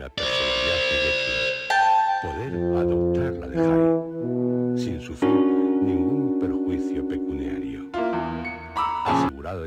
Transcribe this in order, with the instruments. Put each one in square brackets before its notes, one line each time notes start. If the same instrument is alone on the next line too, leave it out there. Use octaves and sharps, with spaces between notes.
[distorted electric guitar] C5 D5
[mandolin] G5 A5
[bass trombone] F2
E3
B2
[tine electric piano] C#4 D4 F#4 A#4
[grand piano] A#3 E4 F4
E2
C#7
A#5 B5 D6 E6
A#2 C#3 F3 G#4 C#5 A5